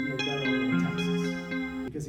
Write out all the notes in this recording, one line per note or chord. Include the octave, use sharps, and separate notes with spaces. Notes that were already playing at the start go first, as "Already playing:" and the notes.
Already playing: C4
G#4
C4
F3
G#4
C4
C4